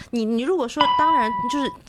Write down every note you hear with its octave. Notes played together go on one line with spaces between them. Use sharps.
B5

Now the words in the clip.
你你如果说，当然就是